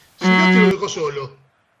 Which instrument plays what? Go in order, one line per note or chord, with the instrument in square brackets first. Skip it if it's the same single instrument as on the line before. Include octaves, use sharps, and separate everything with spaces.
[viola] F#3